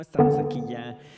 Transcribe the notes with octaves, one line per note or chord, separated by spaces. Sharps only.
D3 B3